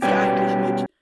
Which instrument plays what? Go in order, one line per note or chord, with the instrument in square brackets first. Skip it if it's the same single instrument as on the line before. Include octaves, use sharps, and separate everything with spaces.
[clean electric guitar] B2 G3 B3 C#4 G4